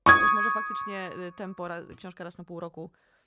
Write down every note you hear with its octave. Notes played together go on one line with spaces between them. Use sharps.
C#6 D#6 G#6